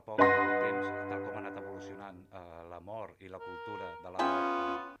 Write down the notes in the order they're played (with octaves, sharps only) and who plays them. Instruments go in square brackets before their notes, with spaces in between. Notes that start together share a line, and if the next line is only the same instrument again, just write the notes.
[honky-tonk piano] G2 B4 D#5 F#5 C6 A#6
[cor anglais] A#4
[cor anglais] B3 [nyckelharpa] C#4 [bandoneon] F4 [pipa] G#4 E5 G5